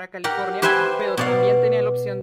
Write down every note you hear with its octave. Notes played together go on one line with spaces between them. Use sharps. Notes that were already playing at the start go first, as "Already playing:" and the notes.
G4 A#4 F#5
G4 B4 C5 E5 G5 G#5
B2 D5 F5